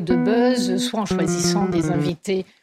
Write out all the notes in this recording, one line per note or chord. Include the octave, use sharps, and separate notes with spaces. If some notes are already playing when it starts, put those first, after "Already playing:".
B3
F#3
F3
F3
F#3
F3
E3
D#3
D3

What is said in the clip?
de buzz, soit en choisissant des invités